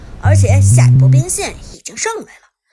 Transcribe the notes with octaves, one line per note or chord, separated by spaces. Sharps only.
G2
G2
B2
C3